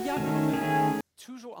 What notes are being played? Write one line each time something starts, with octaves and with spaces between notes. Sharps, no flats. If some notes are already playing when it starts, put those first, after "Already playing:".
Already playing: F#4
D#3 A3 C#4
D#3 A3 C#4 G#4